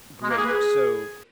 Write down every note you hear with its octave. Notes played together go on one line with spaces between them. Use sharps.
G#3
A#3
G#4
B4
G#4